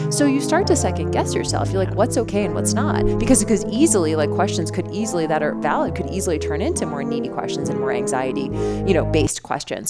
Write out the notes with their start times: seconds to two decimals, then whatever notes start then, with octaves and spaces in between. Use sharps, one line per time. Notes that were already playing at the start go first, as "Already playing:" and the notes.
Already playing: C3 D#3 G#3
0.58 F2 D3 F3
1.46 G#1 G2 E3
2.34 G#2 F3 G#3
3.22 G#2 E3 A3
4.10 G#2 E3 G#3
4.98 E3 A3 C4
5.85 E2 C#3 E3
6.74 E3 G3 A#3
7.62 G2 E3 G#3
8.50 G#1 G#2 D#3